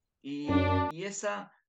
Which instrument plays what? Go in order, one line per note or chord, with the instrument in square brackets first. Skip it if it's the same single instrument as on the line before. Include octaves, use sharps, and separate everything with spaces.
[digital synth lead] F#2 [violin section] D4